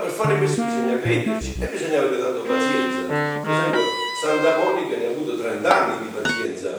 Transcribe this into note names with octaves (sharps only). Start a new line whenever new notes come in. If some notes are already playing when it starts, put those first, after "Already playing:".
D3
A#3
A#2
A3
C2
B1
C4
D3
D#3
B5
C5
G4
A#5 C#6 F#6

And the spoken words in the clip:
per fare questo bisogna crederci e bisogna avere tanto pazienza. Per esempio Santa Monica ne ha avuto 30 anni di pazienza